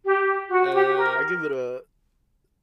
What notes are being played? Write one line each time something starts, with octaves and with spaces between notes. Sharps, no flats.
G4
F#4
G4
A#4